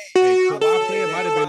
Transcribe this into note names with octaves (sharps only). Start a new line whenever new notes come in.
F#4
A4